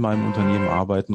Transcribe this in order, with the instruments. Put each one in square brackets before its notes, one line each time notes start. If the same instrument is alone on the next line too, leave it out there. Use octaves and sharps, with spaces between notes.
[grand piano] G2 [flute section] C5
[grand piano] D3 G3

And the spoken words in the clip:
meinem Unternehmen arbeiten?